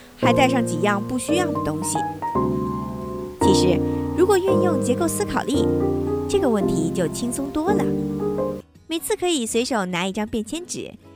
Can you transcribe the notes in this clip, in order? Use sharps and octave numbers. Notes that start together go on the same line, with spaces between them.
A#2 F3 A#3 C5
G2 D#3 A#3 D5
C6
A#5
G#5
A#5
D2 C3 G3 C6
F2 D3 F3 A#3 A#5
G#2 D#3 G3 A#3 C5
F2 D3 F3 A#4
G4
G#4
G4
C2 C3 F3 G#3 F4
D#2 D3 G3 A#3 G4
G#4
C5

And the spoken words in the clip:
还带上几样不需要的东西。其实，如果运用结构思考力，这个问题就轻松多了。每次可以随手拿一张便签纸，